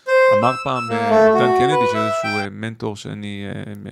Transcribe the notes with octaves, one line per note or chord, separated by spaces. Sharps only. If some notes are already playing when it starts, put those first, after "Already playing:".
C5
E6
E6
A#3
A3
F#4
B4
E5
G5